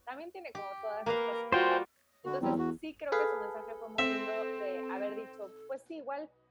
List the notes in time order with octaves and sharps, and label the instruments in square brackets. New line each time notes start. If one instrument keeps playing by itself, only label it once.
[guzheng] G4
[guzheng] A#3 B4 F5 [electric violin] A#4
[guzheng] G3 [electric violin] F4 F#4 [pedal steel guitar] C5 G5
[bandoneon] D3 F#4
[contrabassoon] E2 [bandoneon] F#3 G3 C4
[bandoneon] F#4
[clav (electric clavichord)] G#4 B4 F5 [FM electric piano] A4
[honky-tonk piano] C4 [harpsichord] E5